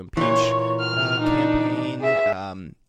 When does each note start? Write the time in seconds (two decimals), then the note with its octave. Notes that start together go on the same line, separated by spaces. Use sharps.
0.17 A#2 E3 C#5
0.80 F6
1.21 D4 D#4
2.01 G#4 E5